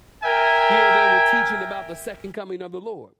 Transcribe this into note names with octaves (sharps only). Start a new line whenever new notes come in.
A#4 E5 G5 G#5